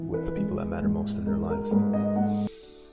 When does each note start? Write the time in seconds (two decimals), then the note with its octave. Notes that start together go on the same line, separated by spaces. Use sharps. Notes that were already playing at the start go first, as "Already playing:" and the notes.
Already playing: E3
0.14 B4
0.37 G#3
0.82 G#2
1.26 G#3 A#4
1.49 A#4
1.71 G#2 B4
1.93 D#5
2.16 G#2 F#5